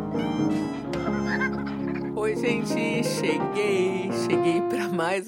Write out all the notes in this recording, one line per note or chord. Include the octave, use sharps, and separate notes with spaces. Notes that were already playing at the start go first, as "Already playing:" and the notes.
Already playing: A#1 G#2 D#3
A#1 A#3
G#2 D#3
C#2
C#3 F3
C#2 G#3
C#3 F3
C#2
C#3 F3
C#2
C#3 F3
A#3
D#2 G#3
C#3 F3 D#4
D#2 A#4
C5
C#3 F3 A#4
A#4
C2 G4
A#2 F3
C2
A#2 F3
F4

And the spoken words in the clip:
Oi, gente, cheguei, cheguei para mais